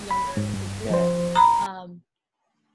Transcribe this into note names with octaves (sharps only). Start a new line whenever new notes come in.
B5
G#2
G2
F3 C5
A#5 B5